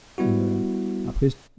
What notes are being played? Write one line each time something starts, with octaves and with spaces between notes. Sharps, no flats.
G3 B3 E4 F#4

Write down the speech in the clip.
Euh, après je,